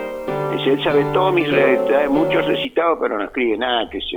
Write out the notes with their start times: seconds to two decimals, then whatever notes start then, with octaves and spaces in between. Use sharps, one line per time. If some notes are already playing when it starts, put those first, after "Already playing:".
Already playing: G3 A#3 D#4 A#4 C5
0.27 D3 G3 D4
0.90 D3 G3 D4
1.40 D5
1.51 F#3 A3 C4 C5
2.14 D#3 F#3 A#3 D4